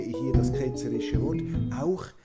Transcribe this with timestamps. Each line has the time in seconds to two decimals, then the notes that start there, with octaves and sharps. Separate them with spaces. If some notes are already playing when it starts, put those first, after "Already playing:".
Already playing: E4
0.14 B4
0.34 B2 F4
0.53 G#4
0.74 D4
0.94 A4
1.14 B2 E4
1.34 E3
1.54 A2 B3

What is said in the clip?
ich hier das ketzerische Wort, auch